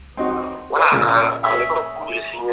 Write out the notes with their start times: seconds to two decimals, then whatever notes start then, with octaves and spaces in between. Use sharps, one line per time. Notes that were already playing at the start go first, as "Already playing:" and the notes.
0.17 C4 D#4 F#4
0.92 A#2 C#3 A#3
1.43 G#4 C#5 E5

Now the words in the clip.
Voilà, euh, à l'époque où j'ai signé